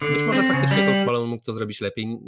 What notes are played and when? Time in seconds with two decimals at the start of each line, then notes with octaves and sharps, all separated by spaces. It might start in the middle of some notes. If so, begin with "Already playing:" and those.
0.02 D3
0.32 C4
0.53 C#3
0.71 G3